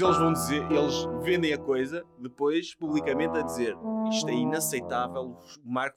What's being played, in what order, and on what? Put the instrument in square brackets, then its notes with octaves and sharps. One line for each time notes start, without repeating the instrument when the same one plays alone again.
[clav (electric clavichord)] E2 E3 [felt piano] D6 E6
[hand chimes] D#4 F4 B4
[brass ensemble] E2
A3
D#3
F2